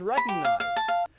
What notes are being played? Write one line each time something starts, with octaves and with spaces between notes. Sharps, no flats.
B5
G4
F5
F5
A5
F5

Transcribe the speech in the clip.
recognized